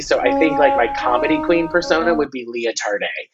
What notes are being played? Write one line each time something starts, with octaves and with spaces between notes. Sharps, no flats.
C#4
D#4
C#4
A#3